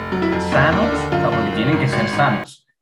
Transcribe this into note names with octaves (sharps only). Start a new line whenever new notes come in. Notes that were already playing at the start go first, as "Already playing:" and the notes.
Already playing: F1
F#3
E4
F2
D#2 D#4
D#2
D4
D3
F#2 F4
F#2
D#3
G#1
G#1
G#2